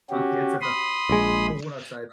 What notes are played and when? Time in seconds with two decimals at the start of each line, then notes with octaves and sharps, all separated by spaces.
0.10 C#4 F#4 G4
0.61 B5 C6 D#6
1.09 A#1 G#3